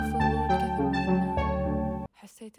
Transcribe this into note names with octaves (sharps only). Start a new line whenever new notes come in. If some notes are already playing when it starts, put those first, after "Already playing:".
Already playing: D2 G5
D2 A5
F#3 G5
C#3
A5
F#3
D2 C#5
D2